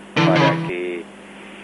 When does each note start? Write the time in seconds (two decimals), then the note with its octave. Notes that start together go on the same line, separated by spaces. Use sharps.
0.17 D3 E3
0.35 D3
0.40 C#3